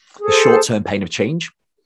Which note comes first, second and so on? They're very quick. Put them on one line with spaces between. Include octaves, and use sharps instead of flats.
G#4 A4 C5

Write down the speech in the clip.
the short term pain of change